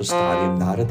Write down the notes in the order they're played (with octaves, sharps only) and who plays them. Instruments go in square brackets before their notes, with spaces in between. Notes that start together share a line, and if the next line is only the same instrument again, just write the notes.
[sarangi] F3